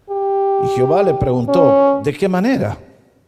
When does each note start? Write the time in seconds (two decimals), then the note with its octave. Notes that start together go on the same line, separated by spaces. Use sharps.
0.10 G4
1.48 C#4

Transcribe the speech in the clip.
Y Jehová le preguntó, ¿de qué manera?